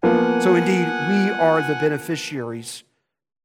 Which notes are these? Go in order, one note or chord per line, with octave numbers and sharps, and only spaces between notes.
F3 A#3 B3 F#5 G#5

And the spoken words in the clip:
so indeed we are the beneficiaries